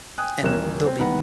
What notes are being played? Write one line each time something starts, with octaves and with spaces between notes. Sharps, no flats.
G5 G#5 D#6 F#6
D#1 A1 A#4 F#6 E7
C4
C2 D#3 B3 F#5 A#5 B5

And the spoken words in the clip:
and there'll be